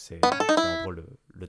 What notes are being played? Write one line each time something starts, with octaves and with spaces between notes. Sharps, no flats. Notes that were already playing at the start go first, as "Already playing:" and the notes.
B3
C#4
A4
D#4
E4